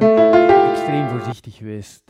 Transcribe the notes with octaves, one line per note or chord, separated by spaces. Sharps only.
A3
E4
F4
G4